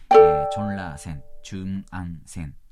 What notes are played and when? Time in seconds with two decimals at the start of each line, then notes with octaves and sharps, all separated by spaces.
0.11 A4 D5 G5